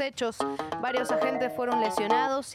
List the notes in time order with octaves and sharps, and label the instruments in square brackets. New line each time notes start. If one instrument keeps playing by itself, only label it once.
[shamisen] C#3
D#3
E3
[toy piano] C5
[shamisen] D#3
[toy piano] C#5
[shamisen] D#3 [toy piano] D#5
[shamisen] D#3 [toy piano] E5
[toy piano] F#5
[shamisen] E3 [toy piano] A5
[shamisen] F#3
E3
[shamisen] D#3 [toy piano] A5